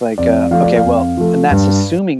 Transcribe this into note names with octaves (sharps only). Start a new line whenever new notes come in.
F2 D5
F3 A3 F5
D5
F5
F2
F3 A3
G2